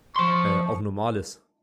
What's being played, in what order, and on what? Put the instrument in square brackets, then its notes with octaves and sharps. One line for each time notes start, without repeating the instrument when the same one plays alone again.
[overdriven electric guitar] F3 C6 [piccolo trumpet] C#6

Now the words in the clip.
äh, auch normal ist.